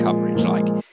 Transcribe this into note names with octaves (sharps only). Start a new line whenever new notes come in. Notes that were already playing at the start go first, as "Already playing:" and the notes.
Already playing: A#2 F3 G#3
A#2 F3 G#3